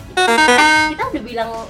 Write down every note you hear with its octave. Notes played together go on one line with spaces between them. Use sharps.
F#4
A#3
D#4
B3
D#4